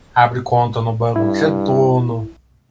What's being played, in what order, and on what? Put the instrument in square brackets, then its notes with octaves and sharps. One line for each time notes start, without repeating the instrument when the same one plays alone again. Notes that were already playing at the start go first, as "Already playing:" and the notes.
[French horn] G2 [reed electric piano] E4